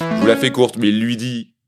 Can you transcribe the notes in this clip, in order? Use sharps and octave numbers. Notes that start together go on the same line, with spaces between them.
E3
A3
C#4